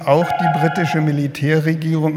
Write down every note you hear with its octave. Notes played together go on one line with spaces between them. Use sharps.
F5 F#5 G#5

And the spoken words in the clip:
auch die britische Militärregierung